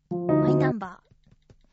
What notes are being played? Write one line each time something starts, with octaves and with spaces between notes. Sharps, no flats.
F3
D2 D#4
D2